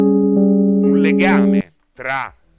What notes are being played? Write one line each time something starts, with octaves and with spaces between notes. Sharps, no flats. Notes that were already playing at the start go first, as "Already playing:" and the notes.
Already playing: G3 C#4 G#4
G3
C#4 G#4
G3